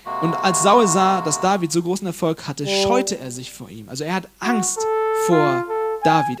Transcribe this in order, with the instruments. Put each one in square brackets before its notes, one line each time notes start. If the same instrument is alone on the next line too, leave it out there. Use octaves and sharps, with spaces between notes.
[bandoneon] C3 G#3 A#3 F#4
[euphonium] G3
[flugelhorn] F#4
A4
F4
A4
G#5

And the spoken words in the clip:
Und als Saul sah, dass David so großen Erfolg hatte, scheute er sich vor ihm. Also er hat Angst vor David.